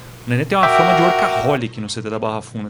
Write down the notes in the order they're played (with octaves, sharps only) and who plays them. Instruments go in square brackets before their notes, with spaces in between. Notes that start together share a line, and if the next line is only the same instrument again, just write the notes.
[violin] F#4 A#4 [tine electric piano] E5 G5 D6